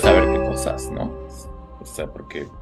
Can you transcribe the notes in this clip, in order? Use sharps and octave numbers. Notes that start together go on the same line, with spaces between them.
C2 E4 G4 C#5 G#5 E7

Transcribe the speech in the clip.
saber qué cosas, ¿no? O sea, porque